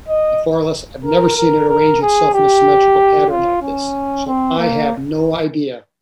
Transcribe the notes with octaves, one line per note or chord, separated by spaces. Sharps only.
D#5
A#4
A#4
A#4
G#4
G4
F4
C#4
C4
A#3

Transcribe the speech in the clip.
And far less, I've never seen it arrange itself in a symmetrical pattern like this. So I have no idea